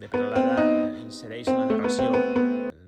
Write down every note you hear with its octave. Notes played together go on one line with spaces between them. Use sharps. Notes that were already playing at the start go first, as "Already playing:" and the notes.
B3
C4
D#4
C4
A3
B3
C4
B3
B3